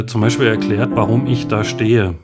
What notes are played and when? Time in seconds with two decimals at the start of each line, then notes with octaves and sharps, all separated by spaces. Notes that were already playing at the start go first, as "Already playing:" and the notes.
Already playing: B2
0.22 D3 F4
0.56 D3 G3
0.91 E3 C4
1.26 B2 D3
1.61 C3 F4